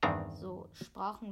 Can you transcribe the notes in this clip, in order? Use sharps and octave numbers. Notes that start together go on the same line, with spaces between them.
E2 G2 D#3 C4 D4 A#5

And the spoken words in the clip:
So, Sprachen